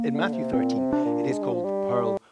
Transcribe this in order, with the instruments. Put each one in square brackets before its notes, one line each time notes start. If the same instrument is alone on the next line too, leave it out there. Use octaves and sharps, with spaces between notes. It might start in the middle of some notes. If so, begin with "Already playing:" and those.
Already playing: [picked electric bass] A#3
[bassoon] D3
C3
[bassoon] A#2 [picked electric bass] C4
[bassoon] C3
[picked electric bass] D4
[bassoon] A#2
G#3
G3
F3
G3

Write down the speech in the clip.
in Matthew 13, it is called the pearl